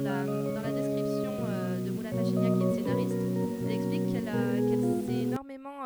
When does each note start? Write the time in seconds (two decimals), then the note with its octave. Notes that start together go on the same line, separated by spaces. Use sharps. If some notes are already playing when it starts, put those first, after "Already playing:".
Already playing: C#3 G#3 C#4
0.09 F5
0.28 D#5
0.46 C#5
0.64 C#3 G#3 C#4 D#5
1.38 B2 F#3 A#3
2.12 B2 F#3 A#3 C#5
2.37 D#5
2.61 C#5
2.86 B2 F#3 A#3 C#4 B4
3.11 A#4
3.36 A#4
3.60 B2 F#3 A#3 C#4
4.33 B2 G#3 B3 A#4
4.49 A#4
4.58 G#4
4.83 F4
5.08 B2 G#3 B3 F#4